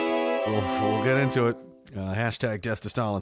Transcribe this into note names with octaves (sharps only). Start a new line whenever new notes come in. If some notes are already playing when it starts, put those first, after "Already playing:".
Already playing: B3 E4 G#4 C#5 E5
C4 E4 G4